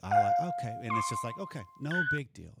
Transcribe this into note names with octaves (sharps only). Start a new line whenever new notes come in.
F5
C6
F#6